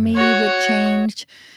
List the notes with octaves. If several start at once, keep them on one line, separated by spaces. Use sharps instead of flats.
F#4 C#5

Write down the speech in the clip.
me would change